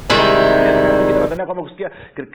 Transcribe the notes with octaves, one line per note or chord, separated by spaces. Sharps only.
C3 D#3 G3 G#3 E4 E5